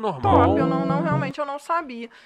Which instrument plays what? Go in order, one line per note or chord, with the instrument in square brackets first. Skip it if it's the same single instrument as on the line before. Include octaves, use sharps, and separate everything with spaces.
[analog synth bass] G#2
[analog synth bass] F#2 [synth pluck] F#3 C#4 E4 B4 E5
[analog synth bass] E3
E3
C#3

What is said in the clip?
normal. Top, eu não, não, realmente eu não sabia.